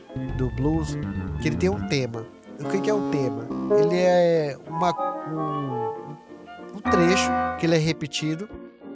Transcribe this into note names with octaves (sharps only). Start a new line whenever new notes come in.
C3
F#1
B1
G1
D2
D3
G2
F#2
D2
A#2
F2
G2
C#3
C2
G#3
G#5 B5
C#5 G5 G#5 D#6
D#4
G4 E5 C#6
A4 G#5 A5
E2 C5 F#5 D6 A#6